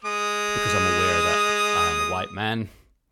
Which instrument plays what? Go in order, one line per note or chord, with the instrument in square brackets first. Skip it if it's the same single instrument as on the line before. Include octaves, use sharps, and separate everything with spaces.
[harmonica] G#3 D#6